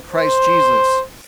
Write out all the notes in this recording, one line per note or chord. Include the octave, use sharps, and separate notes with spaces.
C5